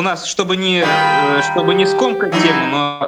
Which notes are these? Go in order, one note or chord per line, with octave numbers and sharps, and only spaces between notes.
D#3 G3 F4 G5 B5
G4
E3 F#3 D#4